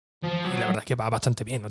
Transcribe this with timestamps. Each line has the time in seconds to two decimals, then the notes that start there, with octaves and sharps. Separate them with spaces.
0.23 F3
0.44 F#3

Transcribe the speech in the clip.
Y la verdad es que va bastante bien, ¿no?